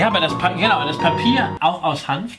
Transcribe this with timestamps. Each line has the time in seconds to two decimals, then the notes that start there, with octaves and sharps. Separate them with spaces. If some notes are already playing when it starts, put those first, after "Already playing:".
Already playing: A2 E3 D#6
0.11 C6
0.29 A#2 F3 C#6
0.65 B5
0.99 G2 D#3 F#3 A#5
1.22 A#5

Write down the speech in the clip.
ja, aber das, Pa- genau, das Papier auch aus Hanf.